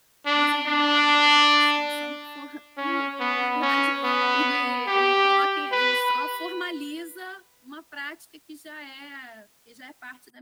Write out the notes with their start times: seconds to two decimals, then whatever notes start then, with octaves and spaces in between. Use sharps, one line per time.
0.26 D4
0.68 D4
2.78 C#4
3.20 B3
3.62 C#4
4.04 B3
4.88 G4
5.72 B4